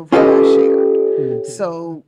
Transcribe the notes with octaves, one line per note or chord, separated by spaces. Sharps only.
C#4 F4 G4 A4 B4 D#5